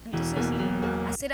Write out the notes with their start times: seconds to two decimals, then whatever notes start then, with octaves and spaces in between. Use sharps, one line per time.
0.13 E1 E3
0.36 E2 B2 E3 A#3
0.52 E3
0.59 E1 F#3
0.82 E2 B2 A#3